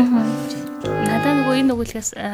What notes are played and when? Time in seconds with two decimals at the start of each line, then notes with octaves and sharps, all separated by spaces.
0.11 B3 C4 D4
0.84 G#1 G#4